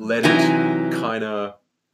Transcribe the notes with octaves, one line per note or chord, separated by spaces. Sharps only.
C3 E3 F#3 D#4 G#5 A#5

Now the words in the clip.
let it kind of